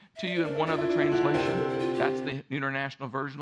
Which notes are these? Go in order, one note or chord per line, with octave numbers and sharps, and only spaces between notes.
E5
D5
C5
D4 A#4
E4
D4 F4
E4
D4
E4
D3 D4
C3 C4 A#4
A#4
A4
E4
F4
G4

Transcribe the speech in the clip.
to you in one other translation. That's the international version.